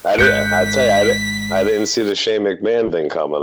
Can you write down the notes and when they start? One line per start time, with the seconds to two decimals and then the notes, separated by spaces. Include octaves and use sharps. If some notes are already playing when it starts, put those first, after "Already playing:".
0.18 G#1 G#2 F#6 G6 B6 C#7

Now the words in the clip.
I didn't. I tell you, I didn't. I didn't see the Shane McMahon thing coming.